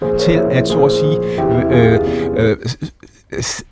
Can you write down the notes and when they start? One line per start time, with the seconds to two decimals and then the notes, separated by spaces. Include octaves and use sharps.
0.01 A#2 F3 G#4 C5
0.18 A#4 C#5
0.36 A#2 F3 E4
0.47 E4
0.69 A#2 F3 G#4 C5
1.03 A#2 F3
1.38 E2 C3 E3 E4 G4
1.55 E4 G4
1.71 E2 C3 E3 F4 G#4
2.06 E2 C3 E3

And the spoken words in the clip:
til at, så at sige, øh, øh, øh